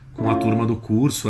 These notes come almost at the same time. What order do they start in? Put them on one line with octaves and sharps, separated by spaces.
E4 A3 C#4 F4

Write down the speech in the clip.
com a turma do curso